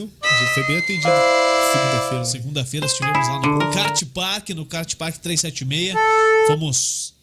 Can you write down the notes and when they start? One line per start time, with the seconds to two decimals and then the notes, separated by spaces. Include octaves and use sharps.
0.23 D#5 E6 B6
0.64 C7
1.05 E4 C5 D5 F5
2.82 C5
3.02 G#4
3.15 E4
3.43 D3
3.60 A#4
3.85 A#4
5.95 A4